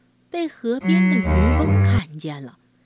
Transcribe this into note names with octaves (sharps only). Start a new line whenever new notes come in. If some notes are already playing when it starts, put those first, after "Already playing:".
F#3
D#2
G2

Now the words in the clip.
被河边的渔翁看见了，